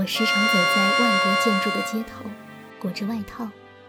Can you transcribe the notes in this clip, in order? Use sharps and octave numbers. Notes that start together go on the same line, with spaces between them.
C#5 F5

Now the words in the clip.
我时常走在万国建筑的街头，裹着外套，